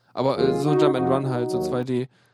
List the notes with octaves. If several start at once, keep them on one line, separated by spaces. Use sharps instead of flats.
D#2 D#3 F#3 F4 G#4
D#4 F#4
F2 F3 D#4 F#4
D#4 F#4
D#2 D#3 F#3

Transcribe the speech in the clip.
Aber äh, so ein Jump and Run halt, so 2D.